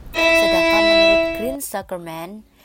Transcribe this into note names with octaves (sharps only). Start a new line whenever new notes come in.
E4 E5